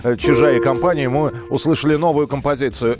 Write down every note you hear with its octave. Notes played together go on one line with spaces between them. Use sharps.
F4 A#4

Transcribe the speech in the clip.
Чижа и компании мы услышали новую композицию.